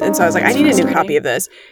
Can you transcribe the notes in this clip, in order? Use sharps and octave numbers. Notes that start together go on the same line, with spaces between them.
C#4 D#4
G#2
F#3
C#4
G#2
C4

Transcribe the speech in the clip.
And so I was like, I need a new copy of this.